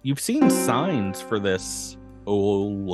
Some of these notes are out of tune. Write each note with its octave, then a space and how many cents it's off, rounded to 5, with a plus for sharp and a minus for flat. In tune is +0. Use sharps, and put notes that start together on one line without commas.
F#3 +0 C4 +0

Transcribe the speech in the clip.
you've seen signs for this all